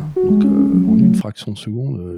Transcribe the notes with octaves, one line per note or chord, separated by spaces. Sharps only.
F#4
G#3
C#4
C#4
F#3
A3
F#3